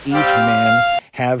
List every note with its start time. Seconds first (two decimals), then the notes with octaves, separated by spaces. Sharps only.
0.12 G3 C4 G4 F5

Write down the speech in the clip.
each man have